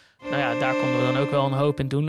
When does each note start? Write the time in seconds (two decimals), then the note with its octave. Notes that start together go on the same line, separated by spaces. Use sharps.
0.22 D4 C5